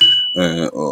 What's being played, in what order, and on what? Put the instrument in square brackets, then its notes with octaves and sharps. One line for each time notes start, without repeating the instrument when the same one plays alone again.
[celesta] F#7